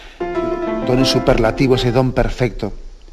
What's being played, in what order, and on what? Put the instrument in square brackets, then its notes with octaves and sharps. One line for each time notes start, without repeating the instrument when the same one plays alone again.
[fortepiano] F3 [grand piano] F4
[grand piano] E4 [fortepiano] F4
[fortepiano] F4
[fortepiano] A3 [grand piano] E4
[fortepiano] C4
[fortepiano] C4 [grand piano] E4
[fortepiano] C4 [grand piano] F4
[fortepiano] A2
C4
F3
[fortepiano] F3 [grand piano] G4